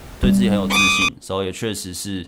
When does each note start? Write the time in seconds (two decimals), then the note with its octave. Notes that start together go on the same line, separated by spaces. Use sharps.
0.23 G3 C#4
0.70 D6 D#6